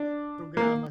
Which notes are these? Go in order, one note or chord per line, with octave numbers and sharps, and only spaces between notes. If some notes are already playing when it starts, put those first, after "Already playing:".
Already playing: D4
A#3